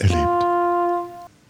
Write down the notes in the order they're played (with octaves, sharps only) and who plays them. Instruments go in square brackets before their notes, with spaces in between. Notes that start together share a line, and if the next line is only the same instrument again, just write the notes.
[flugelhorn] F4